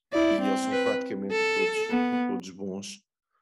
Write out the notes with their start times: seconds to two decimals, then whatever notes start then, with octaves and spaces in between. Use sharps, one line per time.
0.13 E4 D5
0.42 C4
0.72 B4
1.31 A4
1.90 B3